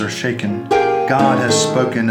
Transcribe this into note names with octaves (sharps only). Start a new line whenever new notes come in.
G4 G#4 A#4 F5 G5 G#5
A3 B3 C#4 D#4
D#3 A4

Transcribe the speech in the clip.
are shaken. God has spoken,